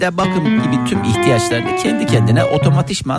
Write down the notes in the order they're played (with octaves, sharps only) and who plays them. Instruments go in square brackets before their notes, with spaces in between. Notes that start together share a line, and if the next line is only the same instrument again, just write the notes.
[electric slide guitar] F#3
A3
B2
G2
F4
E4
F#4
D4
A#2
C#5
C#3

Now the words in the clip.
de bakım gibi tüm ihtiyaçlarını kendi kendine otomatikman